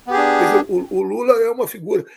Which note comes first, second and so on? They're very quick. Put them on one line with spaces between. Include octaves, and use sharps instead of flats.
B3 G4 G#4 D4